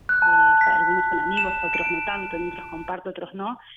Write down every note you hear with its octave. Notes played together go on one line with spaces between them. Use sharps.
F#6
A5
B6
E7
D7